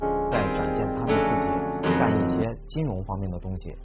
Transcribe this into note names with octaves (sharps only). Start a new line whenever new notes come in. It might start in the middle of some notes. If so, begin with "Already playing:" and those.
Already playing: D3 F3 G#3 C#4 F4
D#3 G3 C4 F4 G#4
F2 D3 F#3 A3 C#4
F2 C3 D#3 F#3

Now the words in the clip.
在展现他们自己干一些金融方面的东西，